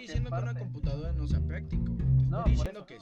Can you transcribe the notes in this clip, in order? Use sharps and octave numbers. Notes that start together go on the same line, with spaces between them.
B2
D3
C2
D#2
A#1
C2
E3
B1